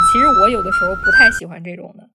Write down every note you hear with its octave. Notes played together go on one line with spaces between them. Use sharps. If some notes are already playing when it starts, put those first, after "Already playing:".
Already playing: E6
F6
F#6
G6